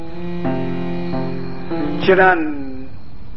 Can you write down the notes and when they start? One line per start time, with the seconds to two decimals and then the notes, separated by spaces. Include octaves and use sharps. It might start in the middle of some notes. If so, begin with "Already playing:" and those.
Already playing: E3
0.11 F3
0.45 C3
1.13 C3
1.71 E3
1.80 D3 F3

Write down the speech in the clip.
ฉะนั้น